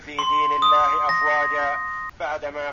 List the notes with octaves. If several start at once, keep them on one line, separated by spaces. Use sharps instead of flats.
C6
D#6
A#6